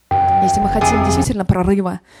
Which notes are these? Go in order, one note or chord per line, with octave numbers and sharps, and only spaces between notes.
F#2 G5
F#1
F2 C3 G#4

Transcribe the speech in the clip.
Если мы хотим действительно прорыва,